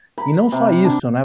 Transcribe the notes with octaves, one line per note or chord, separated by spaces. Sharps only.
B5
C3
D4